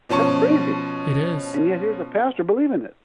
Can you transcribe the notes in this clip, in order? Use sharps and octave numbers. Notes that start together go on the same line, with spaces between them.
B2 F3 C#4 A5 C#6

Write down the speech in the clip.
That's crazy. It is. And yet here's a pastor believing it.